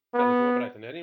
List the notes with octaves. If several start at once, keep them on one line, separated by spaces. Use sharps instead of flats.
B3